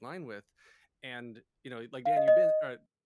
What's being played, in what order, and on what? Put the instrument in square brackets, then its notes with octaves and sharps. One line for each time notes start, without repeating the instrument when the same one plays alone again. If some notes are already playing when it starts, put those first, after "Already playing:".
[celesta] F5
D#5
D#5